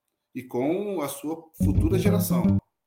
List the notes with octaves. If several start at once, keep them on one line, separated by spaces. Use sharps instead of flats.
F#1 F#2 F#3
A1 F2 G#2
A2 E3
G#2 F3
F3
G2 G3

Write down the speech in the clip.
e com a sua futura geração.